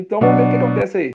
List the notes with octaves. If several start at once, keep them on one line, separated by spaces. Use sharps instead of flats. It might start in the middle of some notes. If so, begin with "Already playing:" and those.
B2 F#3 D4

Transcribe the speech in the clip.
Então vamos ver o que acontece aí.